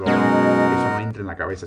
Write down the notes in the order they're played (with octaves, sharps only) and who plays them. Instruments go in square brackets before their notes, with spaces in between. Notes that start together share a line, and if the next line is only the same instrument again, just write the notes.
[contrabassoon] F#2 [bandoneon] B2 [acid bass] G#3 [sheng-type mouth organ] D#4 A#4 F#5